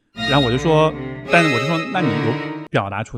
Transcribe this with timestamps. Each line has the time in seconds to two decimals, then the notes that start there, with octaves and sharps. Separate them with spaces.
0.17 B1 A2 F5 D#6 F6 A#6
0.52 D3
0.93 C3
1.27 G#4 C#5 D#5 D#6 E6
1.94 D3 D#3 D#4 E4 F#4 A#4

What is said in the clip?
然后我就说，但是我就说，那你有表达出？